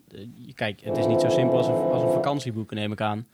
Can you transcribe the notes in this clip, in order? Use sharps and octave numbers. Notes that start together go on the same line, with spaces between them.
F2 G#2 D3 E3 F3